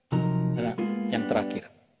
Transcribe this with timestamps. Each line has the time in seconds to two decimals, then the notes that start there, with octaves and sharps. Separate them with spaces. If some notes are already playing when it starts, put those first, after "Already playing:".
0.12 C3 F3 F#3 D#4 A#4
0.56 F#4
0.78 G#3 A#3 B3 F4
1.13 G3 B3 D4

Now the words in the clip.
Nah, yang terakhir.